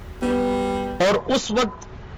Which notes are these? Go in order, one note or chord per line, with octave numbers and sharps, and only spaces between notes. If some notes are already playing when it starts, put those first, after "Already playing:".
G3 B3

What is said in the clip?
اور اس وقت